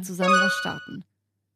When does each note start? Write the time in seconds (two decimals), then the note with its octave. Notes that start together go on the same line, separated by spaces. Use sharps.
0.22 C#5
0.28 D#6
0.33 F#6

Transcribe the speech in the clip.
mhm. zusammen was starten.